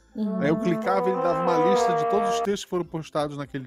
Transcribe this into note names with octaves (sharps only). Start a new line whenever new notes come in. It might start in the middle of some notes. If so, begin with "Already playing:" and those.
A3
B3
C4
B3
A#3